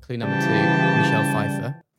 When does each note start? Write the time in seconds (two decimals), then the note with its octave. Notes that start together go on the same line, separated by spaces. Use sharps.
0.23 C#3 E3 F3 G3 G4 G5 A5